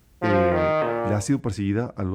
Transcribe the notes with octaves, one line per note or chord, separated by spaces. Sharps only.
F3
D#3
A#2